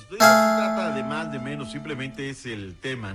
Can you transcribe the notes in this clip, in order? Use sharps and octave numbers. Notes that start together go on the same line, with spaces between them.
A3 G#4 F5